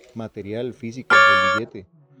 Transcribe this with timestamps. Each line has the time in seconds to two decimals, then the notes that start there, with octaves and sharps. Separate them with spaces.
1.10 C#5 D6 F6 A6